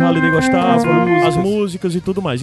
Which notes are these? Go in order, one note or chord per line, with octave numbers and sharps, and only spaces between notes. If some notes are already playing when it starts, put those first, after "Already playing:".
Already playing: C4
C5
C4
A#3
F4
F4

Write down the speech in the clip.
Halliday gostava, As músicas. as músicas e tudo mais.